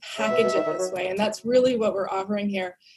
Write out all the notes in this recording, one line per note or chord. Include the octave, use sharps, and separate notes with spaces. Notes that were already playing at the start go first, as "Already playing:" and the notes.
C#3 E5
B2
B2
D#3
D#3
F#3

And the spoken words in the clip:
package it this way, and that's really what we're offering here,